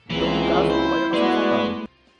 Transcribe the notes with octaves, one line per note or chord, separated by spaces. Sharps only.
C#2 E3 A#3 C4
E4 C5
G#3 A3 B3 F#4 B4 D5